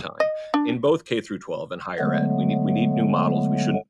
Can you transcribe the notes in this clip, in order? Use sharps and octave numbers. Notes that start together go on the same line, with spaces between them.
D#5
D4
D3 F#3 G#3 A3 B3